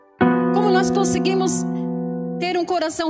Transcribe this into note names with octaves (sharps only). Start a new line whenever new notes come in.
F3 B3 F#4